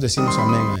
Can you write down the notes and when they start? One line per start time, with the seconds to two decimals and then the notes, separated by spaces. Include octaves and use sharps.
0.17 D#3 G3 C4 D#6
0.28 C6
0.39 B5
0.49 D#6
0.60 C6